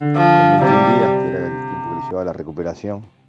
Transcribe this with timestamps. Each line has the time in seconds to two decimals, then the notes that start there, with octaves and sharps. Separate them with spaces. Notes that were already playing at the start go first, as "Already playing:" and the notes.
Already playing: D3
0.16 F3
0.62 C3 G3